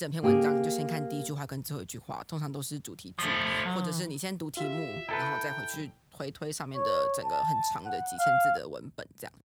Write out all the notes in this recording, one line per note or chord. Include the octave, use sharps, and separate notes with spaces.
A#3 G4 G#4
F3 A3
F4 G4 E5
E4 A4 B4 G5 A#5
C#5
A5
F#5
F5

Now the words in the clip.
整篇文章你就先看第一句话跟最后一句话，通常都是主题句，或者是你先读题目，然后再回去回推上面的整个很长的几千字的文本，这样